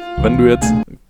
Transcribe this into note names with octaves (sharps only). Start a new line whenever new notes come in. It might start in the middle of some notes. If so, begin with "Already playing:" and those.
Already playing: F4 F5
C2 C3 E3
B2 A3 D4 G#4 G#5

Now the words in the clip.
wenn du jetzt,